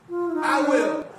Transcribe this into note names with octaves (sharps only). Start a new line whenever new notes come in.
F4
E4
D#4
D4
D#4